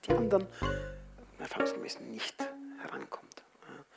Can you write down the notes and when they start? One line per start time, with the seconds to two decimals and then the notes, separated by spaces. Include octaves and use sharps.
0.09 A#1 D3 F4 A#4 B4
0.62 G1 C5 C#5 F#6
1.60 C#4 A#4 C#5 D5
2.40 C#4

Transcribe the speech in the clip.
die anderen, erfahrungsgemäß nicht herankommt.